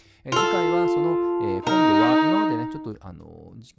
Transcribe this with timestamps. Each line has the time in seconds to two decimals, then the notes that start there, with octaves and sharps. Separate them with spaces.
0.32 F4 A4
1.67 D#4 A#4